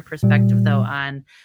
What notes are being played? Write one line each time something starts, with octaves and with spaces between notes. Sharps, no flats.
A#2 G3